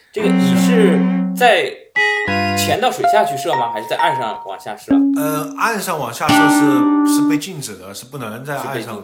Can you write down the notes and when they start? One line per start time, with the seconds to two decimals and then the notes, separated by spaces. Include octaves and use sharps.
0.18 F#3 C4
1.96 G#4 A#6 B6
2.28 G2 F4 B4 G#6 D#7
3.04 F5
3.53 A#5
3.99 A#5
4.91 C#4
6.29 D4 D#4 G4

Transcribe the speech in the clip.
这个你是在潜到水下去射吗？还是在岸上往下射？呃，岸上往下射是是被禁止的，是不能在岸上。